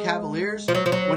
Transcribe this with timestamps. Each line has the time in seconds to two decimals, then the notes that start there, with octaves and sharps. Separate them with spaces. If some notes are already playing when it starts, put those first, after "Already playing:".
Already playing: G#3
0.68 F3
0.75 F#3
0.86 F3
0.92 F#3